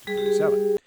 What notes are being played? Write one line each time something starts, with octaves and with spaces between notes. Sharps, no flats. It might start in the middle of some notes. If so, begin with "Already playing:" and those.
G3 G#4
G4
G#4